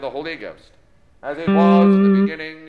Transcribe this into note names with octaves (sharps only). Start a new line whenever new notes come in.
G3